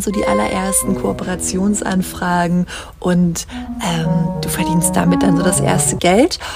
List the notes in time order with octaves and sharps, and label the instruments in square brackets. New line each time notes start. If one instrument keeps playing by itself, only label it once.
[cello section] C5
B2
E2
[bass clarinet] B3
A#3
A#3
F#3
D#3
D#4
F#3
C#4
G3
C#3
D3
B2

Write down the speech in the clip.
so die allerersten Kooperationsanfragen und ähm, du verdienst damit dann so das erste Geld.